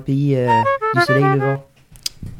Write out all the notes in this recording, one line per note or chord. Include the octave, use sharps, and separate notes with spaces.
A#5
C#5
A4
F4
D5
G4
G#4